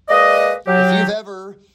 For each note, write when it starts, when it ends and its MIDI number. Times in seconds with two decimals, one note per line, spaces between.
0.09 0.53 56
0.09 0.53 58
0.09 0.53 71
0.09 0.53 74
0.09 0.53 75
0.67 1.05 54
0.67 1.05 67